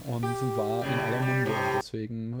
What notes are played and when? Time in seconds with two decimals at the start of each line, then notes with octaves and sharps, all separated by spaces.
0.23 G4
0.81 A2 C#3 G3
1.22 G3
1.45 A2 C3